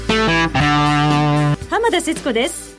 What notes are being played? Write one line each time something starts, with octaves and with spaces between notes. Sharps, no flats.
A3
E3
C3
D3